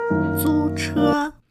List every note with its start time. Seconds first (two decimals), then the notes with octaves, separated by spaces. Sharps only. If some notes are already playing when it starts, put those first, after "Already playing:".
Already playing: A#4
0.10 F#2 D#3 A#3
0.96 D#3 F#3 A#3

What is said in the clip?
จูเชือ